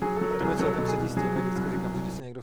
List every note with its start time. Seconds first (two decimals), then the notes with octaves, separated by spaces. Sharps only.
0.02 F#3 G#4
0.16 F#3 A4
0.31 A#4
0.40 C2 G#4
0.59 F#3 A4
0.73 B2 A4
0.88 G#4
0.98 C2
1.17 F#3 G#4
1.36 F#3
1.55 C2
1.74 F#3
1.94 C2